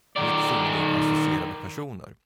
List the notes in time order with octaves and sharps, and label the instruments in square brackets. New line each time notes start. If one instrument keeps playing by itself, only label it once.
[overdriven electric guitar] D#3 D5